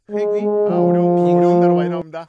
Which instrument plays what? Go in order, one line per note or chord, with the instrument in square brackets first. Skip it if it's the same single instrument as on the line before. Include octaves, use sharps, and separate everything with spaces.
[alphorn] G#3
G#3
F3